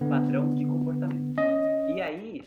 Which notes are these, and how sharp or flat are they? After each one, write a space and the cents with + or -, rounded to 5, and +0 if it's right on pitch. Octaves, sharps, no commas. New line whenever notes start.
D3 +0 B3 +0
C#4 +0 D#5 +10